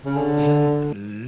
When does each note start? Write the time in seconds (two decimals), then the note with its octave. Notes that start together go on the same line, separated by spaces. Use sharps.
0.04 C#3
0.16 D3